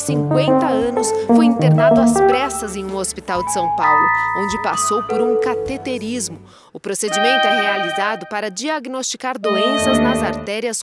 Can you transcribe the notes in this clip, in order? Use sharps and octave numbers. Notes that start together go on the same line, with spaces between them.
D3
D#4
C4
A4
A#3
D#3
E5
A#3
G4
E6
B5
G#5
A#5 B5 D#6 A6 B6
D6 D#6 F#7
A4 B4 F#5
D#5 G5
A3 D#5
D#2 D4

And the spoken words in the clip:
50 anos, foi internado às pressas em um hospital de São Paulo, onde passou por um cateterismo. O procedimento é realizado para diagnosticar doenças nas artérias